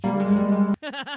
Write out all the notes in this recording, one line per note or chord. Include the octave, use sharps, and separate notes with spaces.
G3 A#3
G#3
G3
G#3